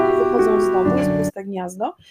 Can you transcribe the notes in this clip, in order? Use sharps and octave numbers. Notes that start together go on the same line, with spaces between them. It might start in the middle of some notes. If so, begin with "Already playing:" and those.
Already playing: B2 E4 F#4 G4
F#4
F#2 D3 F#3 D4